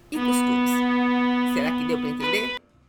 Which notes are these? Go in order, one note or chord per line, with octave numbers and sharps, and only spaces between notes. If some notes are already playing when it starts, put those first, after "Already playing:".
B3
B4